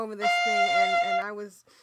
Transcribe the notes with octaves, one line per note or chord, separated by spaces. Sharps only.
F5